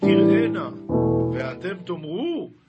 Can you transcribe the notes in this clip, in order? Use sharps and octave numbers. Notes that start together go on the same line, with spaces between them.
A2 E3 G3 D4
E2 B2 A3